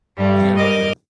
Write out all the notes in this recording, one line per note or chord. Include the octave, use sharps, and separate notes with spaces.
G2 G3 A3
A#4 D#5 D6 F6